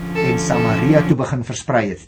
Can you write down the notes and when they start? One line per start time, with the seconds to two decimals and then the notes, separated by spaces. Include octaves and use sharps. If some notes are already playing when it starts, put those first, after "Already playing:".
Already playing: D3 F3 C#4
0.14 A4
0.52 A4